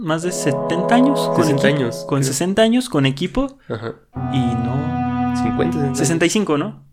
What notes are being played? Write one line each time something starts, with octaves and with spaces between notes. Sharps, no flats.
E3 G#3 B3 E4 C#5
F#2 C3 B3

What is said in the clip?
¿Más de 70 años? 60 equipo? años, Con creo. 60 años, con equipo. Ajá. Y no... 50, 60. años. 65, ¿no?